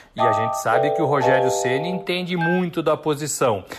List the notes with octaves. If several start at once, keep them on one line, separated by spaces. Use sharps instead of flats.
D#5 E5 G5 A5 D6 D#6
A4 B4 D5 E5 G5
G4 B4 D#5 F5 G#5 A5
G#5 G6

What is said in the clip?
E a gente sabe que o Rogério Ceni entende muito da posição.